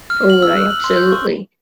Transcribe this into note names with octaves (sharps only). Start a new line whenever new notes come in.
F6
F#7
E6
F#6
F#7
C6
G6
C#6